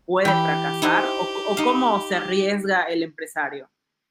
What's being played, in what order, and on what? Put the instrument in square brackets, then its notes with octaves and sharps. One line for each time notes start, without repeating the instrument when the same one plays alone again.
[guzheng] E3 [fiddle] G4 [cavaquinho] G5 B5
[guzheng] D#4 E4 C5
D#4 F5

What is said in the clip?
puede fracasar o, o cómo se arriesga el empresario?